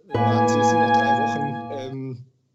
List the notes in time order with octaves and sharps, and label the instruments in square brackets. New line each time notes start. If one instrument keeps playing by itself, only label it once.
[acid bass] A2 [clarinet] A#3 [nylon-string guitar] B4 [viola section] G#5